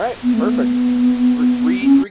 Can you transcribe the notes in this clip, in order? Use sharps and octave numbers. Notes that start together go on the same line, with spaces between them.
B3
A3
B3
C#4